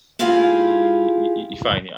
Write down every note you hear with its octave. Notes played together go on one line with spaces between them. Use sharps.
E4 F4 G4 G#4 F5